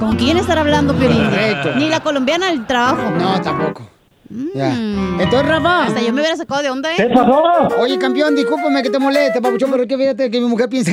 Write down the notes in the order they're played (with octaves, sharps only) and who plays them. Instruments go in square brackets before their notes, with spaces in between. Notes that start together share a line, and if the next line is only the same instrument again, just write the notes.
[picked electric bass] F2 B3 [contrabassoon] A#2
[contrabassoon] D2 [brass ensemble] E3 B4
[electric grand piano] G#1 A2 B3 D#6
G4 B4 C5 F#5
C3 E3 A3 C4
F3 G3 D4 E4 G#4 D5
G1 D#2 E4 F#4 C#6
F3 G#3 D4 G4 B4
[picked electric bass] D#1 [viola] G3 C4
[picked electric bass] E1 G#2 D3 [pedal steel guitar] D#5 B5
[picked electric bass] G#3 [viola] A3
[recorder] C#4
D5
C#5
A#4
F#4
A#4
F5
G#4
G#5
E5
G4
C#4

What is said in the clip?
¿Con quién estar hablando, Piolín? Correcto. Ni la colombiana del trabajo. No, tampoco. Ya. Entonces, Rafa. Hasta yo me hubiera sacado de onda, ¿eh? ¿Qué pasó? Oye, campeón, discúlpame que te moleste, papuchón, pero es que fíjate que mi mujer piensa